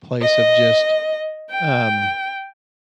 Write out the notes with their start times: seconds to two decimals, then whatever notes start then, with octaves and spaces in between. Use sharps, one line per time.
0.21 D#5
1.51 G5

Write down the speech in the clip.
place of just um